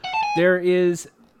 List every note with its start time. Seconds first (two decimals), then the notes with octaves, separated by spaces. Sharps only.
0.04 F#5
0.14 A5
0.23 G#5